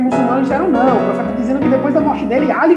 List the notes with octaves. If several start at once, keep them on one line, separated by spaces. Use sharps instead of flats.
C#3 F#3 B3 E5 G#5
B4
C#2 B4
A#4 C#5
C#3 F#3 B3
C#5 E5
C#2
B2 F#3 B3 D#4
C#2
F#3 B3 D#4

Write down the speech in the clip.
muçulmanos disseram, não, o profeta está dizendo que depois da morte dele, Ali